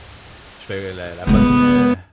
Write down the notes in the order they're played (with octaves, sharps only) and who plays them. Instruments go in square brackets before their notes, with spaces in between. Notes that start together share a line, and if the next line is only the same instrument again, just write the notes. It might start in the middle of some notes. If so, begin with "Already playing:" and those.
[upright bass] C#3 G#3 [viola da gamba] B3